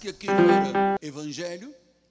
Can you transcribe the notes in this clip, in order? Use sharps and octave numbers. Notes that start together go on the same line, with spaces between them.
G3
F3
G3
G3